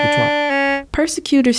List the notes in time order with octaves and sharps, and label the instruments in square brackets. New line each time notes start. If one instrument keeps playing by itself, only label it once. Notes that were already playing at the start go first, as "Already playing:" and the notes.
Already playing: [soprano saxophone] D4
C#4